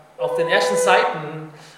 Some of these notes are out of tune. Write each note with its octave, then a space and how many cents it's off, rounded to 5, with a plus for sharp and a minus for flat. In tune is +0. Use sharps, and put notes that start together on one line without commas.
B4 +20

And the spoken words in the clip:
auf den ersten Seiten